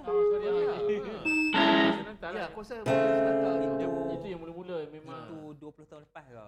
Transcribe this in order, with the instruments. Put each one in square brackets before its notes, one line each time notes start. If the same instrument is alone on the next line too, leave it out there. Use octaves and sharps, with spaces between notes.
[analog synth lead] G#4
[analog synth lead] D#4 [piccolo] E7
[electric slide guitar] G#3 C#4 E4 [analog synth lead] A5 [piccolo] A#5
[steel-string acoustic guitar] C#3 A3 C4